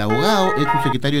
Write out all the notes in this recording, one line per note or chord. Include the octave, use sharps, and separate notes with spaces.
G#4
G#4 D#5
F5 A#5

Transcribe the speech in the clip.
abogado, ex subsecretario